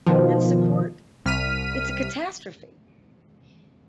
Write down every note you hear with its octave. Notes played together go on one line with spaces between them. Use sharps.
B2 D#3 F3
C2 F6 B6 D#7